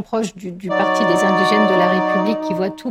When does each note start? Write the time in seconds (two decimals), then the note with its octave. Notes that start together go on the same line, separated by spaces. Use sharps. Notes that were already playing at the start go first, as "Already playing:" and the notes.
0.70 F#3 D#4 D5